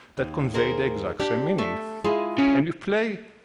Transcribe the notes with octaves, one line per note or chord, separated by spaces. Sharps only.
D#2
G#4 A#4 C5
D4 G4
A3
G#3 E4 F4 G#4
C#3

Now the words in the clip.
that convey the exact same meaning. And we play